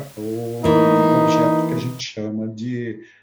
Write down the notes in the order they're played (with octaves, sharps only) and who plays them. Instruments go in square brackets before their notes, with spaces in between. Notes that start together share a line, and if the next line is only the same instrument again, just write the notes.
[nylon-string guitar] E3 A#3 [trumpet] D#4